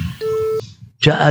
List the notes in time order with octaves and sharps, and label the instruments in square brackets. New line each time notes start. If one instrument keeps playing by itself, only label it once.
[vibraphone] A4